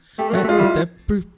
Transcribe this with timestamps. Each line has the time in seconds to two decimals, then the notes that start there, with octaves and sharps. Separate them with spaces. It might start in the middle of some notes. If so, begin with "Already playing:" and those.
0.18 A3 G4
0.29 A#3
0.34 A3 F#4
0.44 A3
0.49 G#3 F4
0.59 G3 E4